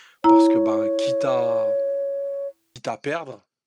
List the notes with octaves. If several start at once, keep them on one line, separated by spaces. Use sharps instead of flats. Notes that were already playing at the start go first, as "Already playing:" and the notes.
E4 C#5 A#5